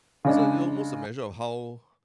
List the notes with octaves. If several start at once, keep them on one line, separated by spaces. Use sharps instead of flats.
C#3 G#3 D4